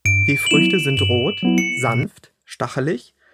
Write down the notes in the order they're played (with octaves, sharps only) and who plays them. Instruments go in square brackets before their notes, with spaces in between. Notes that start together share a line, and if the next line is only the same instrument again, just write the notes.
[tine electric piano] G2 [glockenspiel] D7
[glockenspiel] F#7
[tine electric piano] F#3 B3 E4 [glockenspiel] E7
[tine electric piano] G2 [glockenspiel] F#7
[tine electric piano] F#3 B3 E4
[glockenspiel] C#7
[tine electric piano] B2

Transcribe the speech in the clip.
Die Früchte sind rot, sanft, stachelig.